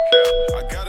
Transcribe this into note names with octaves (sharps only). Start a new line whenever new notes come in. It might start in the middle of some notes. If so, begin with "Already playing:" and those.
Already playing: E5
B4